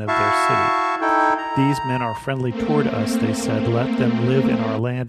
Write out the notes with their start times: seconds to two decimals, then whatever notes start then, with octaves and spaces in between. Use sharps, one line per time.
0.08 E4 F#4 E5 F5 A5 C#6
1.01 D#4 E4 A4 G5
1.38 A#5
2.48 A3 A#3 C4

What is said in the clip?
of their city. These men are friendly toward us, they said. Let them live in our land